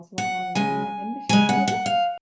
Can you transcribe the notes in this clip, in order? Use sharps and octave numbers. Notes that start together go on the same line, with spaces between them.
F#5
C#3 G#3 G#5
C#3 G#3 G#5
F#5
F#5
F5